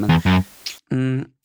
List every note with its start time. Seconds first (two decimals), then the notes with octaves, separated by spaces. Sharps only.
0.09 E2
0.26 F#2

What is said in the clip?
men mm,